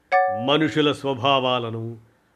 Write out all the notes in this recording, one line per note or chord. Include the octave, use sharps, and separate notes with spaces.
C#5 F#5 D6 A6